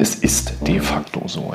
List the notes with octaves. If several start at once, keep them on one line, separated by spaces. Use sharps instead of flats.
B1
D2
D2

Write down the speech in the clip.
Es ist de facto so.